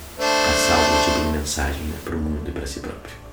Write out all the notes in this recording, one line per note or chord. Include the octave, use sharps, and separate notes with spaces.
A3 D4 C5